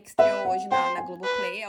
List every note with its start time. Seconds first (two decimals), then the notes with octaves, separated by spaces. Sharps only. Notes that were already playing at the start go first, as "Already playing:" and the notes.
0.19 B4 E5
0.45 F#5
0.72 C5 G5
0.98 G#5
1.24 B4